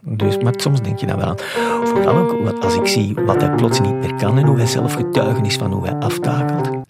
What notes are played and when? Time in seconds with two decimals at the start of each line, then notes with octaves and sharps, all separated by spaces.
0.21 G3
1.56 A#3
1.69 A#3
1.82 A#3
1.96 G3
2.10 A#3
2.63 A#3
2.82 G3
3.17 F3
3.30 F3
3.35 D3
3.53 A#2
3.71 C3
4.25 C3
4.43 A#2
4.61 C3
4.79 D3
4.97 F3
5.15 C3
5.33 C3
5.87 D3
6.04 F3
6.23 D3
6.40 D3
6.58 C3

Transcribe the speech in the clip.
Dus, maar soms denk je daar wel aan. Vooral ook wat, als ik zie wat hij plots niet meer kan en hoe hij zelf getuigen is van hoe hij aftakelt.